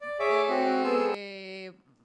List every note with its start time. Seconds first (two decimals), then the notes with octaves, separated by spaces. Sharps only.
0.01 D5
0.19 G#4 C#5 E5 D6
0.49 C4 F#4
0.84 B3 G#4 A4 C5 E6